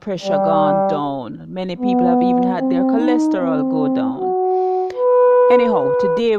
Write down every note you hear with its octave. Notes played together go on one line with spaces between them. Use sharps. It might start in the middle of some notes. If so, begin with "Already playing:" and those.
G3
B3
C4
D#4
C4
F#4
B4
B4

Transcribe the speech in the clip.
pressure gone down. Many people have even had their cholesterol go down. Anyhow, today